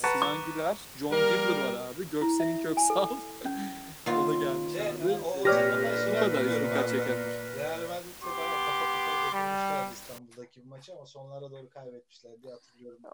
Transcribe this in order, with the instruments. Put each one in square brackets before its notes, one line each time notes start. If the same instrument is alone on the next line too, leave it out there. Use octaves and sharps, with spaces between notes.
[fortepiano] B4 F#5 A5 [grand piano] A#5 C#6 C#7
[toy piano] D6
[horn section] G3 A#3 A#4
[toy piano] E4
E5
G#5
A4
C#4
[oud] D#2 F4
[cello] A#2 [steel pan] G4 C#5 [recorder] B4 [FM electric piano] D5 F6 A#6
[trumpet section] B3 G4 C6 D6
G3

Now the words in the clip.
Sinan Güler, John Dibbler var abi. Göksel'in Köksal. o da gelmiş E, abi. o- o Ee, sezondan şeyi bu kadar hatırlıyorum dikkat çekenler. Real Madrid'le bayağı kafa kafaya götürmüşlerdi İstanbul'daki bir maçı ama sonlara doğru kaybetmişler diye hatırlıyorum.